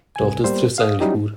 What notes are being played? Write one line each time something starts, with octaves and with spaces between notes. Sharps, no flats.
C2 G#5
G3 A#3 B3 C5
F5 D#6
F#3 G3 C#4 D#4 E4 G4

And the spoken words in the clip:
Doch, das trifft es eigentlich gut.